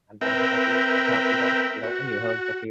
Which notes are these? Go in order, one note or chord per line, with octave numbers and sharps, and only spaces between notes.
C4 A#4 B4 E5 G5
F#4